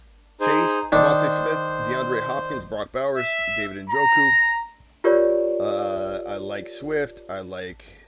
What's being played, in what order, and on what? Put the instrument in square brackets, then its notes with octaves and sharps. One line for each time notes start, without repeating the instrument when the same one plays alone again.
[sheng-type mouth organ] D#4 G#4 C5
[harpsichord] D#3 D4 [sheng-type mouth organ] C5
[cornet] E5
A#5
[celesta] F4 G4 A#4 C#5 D5